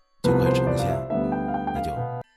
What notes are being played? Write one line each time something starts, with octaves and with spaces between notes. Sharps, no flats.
C2 C3 F3 B3 B4
C5
D5
F5
E5
D2 D3 G3 B3 E5
G5
F5
G5
G5
F5
B2 B3